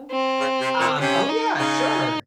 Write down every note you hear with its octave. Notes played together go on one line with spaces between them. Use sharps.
C4
C#3
C3
A#2
C3 C#4
D#4
C#3 D#4